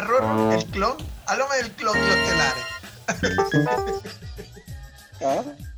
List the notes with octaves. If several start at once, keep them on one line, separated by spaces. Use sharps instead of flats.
A2
D#2 A#3 C#4 A#4 E5 C6 F6 A#6
F#2 G6 A6
G4 A4
D3 D#3 G#6
B4 D#5 F#5 A5
G4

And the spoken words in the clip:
Rorro, el clon. Háblame del clon y los telares. ¿Ah?